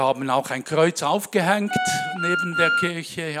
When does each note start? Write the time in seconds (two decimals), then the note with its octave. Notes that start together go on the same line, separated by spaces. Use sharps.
1.69 F#5
2.19 F6
2.54 F6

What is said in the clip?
haben auch ein Kreuz aufgehängt neben der Kirche,